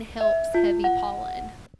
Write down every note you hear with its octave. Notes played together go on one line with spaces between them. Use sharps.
E5
F4
F#5